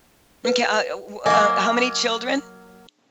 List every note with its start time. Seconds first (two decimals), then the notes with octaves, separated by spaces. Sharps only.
0.45 B4
1.26 F#3 A#3 D#5 G#5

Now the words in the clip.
okay uh, uh, how many children